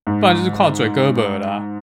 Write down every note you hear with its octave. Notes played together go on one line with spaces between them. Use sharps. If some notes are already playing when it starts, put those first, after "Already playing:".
G#2